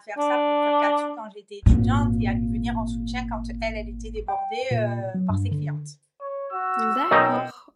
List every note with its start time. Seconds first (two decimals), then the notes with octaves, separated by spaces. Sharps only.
0.18 D4
1.66 G#1 A#2
4.28 G5
4.71 A#2
5.14 F#3
5.30 G2
5.52 D3
6.21 C#5
6.53 F#4 E6
7.11 F#2 B2 F#3 D#4 G5